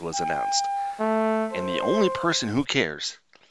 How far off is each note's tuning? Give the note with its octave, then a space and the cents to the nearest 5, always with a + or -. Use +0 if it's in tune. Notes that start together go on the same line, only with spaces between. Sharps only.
G5 +30
A3 +0
C5 +10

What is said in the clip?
was announced. And the only person who cares